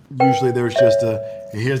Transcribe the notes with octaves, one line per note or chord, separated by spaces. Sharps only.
A#4 B4 G5
C#5 E5